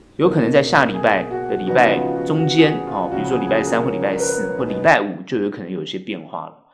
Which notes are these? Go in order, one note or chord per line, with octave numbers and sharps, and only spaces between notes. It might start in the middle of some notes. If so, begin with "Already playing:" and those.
B2 A#3 D#4
G#4
F#4
C#3 F3 B3 D#4 F#4
F4
F#4
F#4
F#4
G#4
F#4
F4
C#2 C#3 F3 F#4
G#4
G#4
A#4
C#5
A#4
B4
B2 G#3 B3 D#4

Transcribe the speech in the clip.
有可能在下礼拜的礼拜中间哦，比如说礼拜三或礼拜四或礼拜五就有可能有一些变化了。